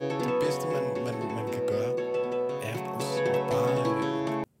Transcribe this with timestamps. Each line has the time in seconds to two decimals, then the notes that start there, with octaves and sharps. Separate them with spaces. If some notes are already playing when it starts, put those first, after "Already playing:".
Already playing: C#3 C#4 E4 F#4 B4
0.10 A4 C#5
0.19 F#3 B3
0.28 B4 E5
0.44 C#3 F#4 B4
0.70 F#3 A3
0.95 C#3 C#4 F#4
1.13 E4 A4
1.21 F#3 A3
1.30 F#4 B4
1.47 B2
1.72 B3
1.97 B2 A4 C#5
2.14 B4 E5
2.24 B3
2.32 B4 E5
2.49 C#3
2.74 F#3 A3
3.00 C#3 B4 E5
3.17 C#5 F#5
3.25 F#3 A3
3.34 B4 E5
3.51 C#3 C#4 F#4
3.67 C#4
3.76 A3
3.85 E4
4.02 C#3
4.27 A3